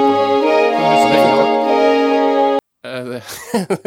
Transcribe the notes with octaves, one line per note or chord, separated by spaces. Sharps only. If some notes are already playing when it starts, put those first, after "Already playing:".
Already playing: C#4 G#4
C#5
A#3 D#4 G#4 A#4 D#5
C#5 F5
C#4 G#4 A#4 D#5